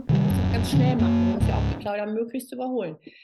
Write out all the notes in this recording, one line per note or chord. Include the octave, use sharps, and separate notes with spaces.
C3 D#3 F3 G3
D#1 F#2
A#2 D3 F3 C#4
F#2 A#3
C#2 G#2